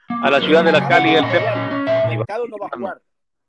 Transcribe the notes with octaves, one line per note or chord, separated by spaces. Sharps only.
A#3
A#3
B4
F#3 A#4
A#3
G#5
C#3
C#4 F#5
C#4 F#5
A#2 D#5
C#5
A#2 D#5
C#4
C#4
A#2 E5
A#2